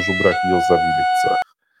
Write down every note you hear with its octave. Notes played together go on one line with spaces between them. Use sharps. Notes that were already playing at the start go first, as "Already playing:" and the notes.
Already playing: E5
F#5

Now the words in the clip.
żubrach i o zawilcach.